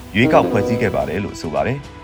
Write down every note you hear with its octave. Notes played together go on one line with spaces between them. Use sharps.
D#3
F#2
F2
B2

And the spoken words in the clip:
ရွေးကောက်ဖွဲ့စည်းခဲ့ပါတယ်လို့ဆိုပါတယ်။